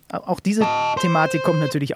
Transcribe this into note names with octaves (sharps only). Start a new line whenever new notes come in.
D#5 A5
C5